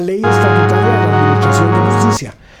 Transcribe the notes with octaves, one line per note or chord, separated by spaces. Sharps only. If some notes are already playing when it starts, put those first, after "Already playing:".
G#2 F#3 F4 G#4
G#4
D#4 F#4
D#4 F#4
C#4 F4
A#3 C#4